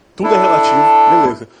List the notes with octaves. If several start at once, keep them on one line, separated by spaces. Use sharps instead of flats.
D4 E4 A4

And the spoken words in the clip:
tudo é relativo, beleza.